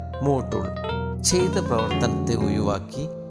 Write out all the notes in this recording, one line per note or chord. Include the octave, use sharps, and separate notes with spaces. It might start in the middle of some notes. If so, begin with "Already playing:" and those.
Already playing: E2 B2 F#3
C5
E2 B2 F#3 D#5
D5
D#5
D#5
A4
E2 B2 F#3 A#4
B4
F2 D3 F3 G#3 C#4 A#4
B4
C5
B4
F2 D3 F3 G#3 C#4 F#4
F2 D3 F3 G#3 C#4